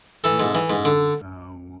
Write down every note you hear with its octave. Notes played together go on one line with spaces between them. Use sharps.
E3 A4
G#2
E3
G#2
D3